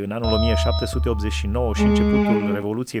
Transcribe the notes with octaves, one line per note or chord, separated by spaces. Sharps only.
D#2 E5
D2
G#3